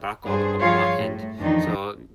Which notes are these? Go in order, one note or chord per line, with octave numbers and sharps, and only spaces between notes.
G2 D4 G#4 C5
F3 F4 G#4 C#5 F5
A2
F2 D#3 E3 D4 D#4